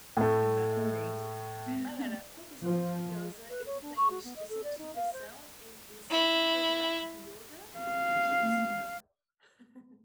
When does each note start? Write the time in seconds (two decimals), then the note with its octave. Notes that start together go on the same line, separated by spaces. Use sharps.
0.17 A2 A3
2.62 F3
3.49 B4
3.66 C#5
3.82 D4
3.96 C#6
4.10 F#4
4.23 B3
4.36 D#5
4.49 A4
4.63 D5
4.77 D#4
4.95 F5
5.12 C5
6.11 E4
7.78 F5